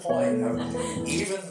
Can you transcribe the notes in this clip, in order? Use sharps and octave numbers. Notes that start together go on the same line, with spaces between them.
B2 C#5
A3 A4
E2
A3 B4
E2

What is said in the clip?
point of even